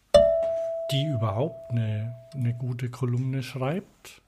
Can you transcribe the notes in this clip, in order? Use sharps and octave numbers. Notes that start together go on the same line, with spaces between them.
D5 E5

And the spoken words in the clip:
die überhaupt eine, eine gute Kolumne schreibt.